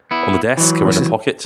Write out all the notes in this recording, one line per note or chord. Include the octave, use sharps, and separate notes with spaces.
B3 E4
E3 F#3